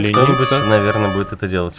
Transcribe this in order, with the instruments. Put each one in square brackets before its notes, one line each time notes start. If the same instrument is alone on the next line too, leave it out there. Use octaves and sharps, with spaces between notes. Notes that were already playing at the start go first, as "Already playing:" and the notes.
[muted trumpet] C#5 [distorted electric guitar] D5 [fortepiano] D6 [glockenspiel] D#6